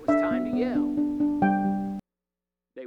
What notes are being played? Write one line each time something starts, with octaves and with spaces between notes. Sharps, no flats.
D4 E5
B3
B3
D4
D4
D4
G3 G5
G3